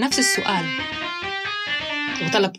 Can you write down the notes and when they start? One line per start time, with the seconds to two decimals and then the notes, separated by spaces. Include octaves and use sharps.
0.12 G4
0.35 F4
0.57 C4
0.80 D#4
0.92 D#4
1.02 F4
1.24 G4
1.45 G#4
1.67 D4
1.81 D#4
1.89 D4
2.08 A#3
2.12 C4